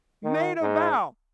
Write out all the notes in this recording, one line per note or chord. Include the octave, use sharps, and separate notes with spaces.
D#3
G#2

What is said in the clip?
made a vow,